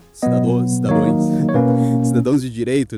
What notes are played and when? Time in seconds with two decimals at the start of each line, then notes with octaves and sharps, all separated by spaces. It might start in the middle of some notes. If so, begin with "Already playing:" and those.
0.22 B2 F#3 B3 D#5
0.88 D#3 F#3 A#3 D#4 C#5
1.49 C#5
1.54 B2 A#3 C#4 B4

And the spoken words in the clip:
cidadão, cidadãos, cidadãos de direito,